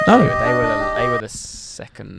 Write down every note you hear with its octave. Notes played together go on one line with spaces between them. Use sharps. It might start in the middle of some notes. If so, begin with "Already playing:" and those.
Already playing: D#5
G4
G4
D4
D4
G4
G4